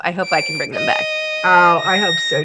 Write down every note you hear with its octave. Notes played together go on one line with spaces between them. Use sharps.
D7
D#5
A#6